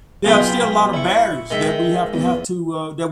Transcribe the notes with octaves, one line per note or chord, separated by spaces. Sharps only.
B1 F4 G#4 G5 B5 C6
E4 C#6
D#3 G#3 E5
E2